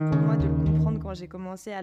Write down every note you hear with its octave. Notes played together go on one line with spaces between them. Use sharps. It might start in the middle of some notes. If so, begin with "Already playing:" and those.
Already playing: D#3
C#3
D#2
D#2